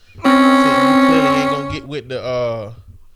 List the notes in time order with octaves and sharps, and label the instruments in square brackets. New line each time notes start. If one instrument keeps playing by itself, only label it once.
[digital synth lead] C4 [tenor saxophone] C#4